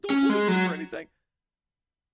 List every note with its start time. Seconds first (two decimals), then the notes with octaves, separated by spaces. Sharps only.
0.10 C#4
0.29 G#3
0.48 F#3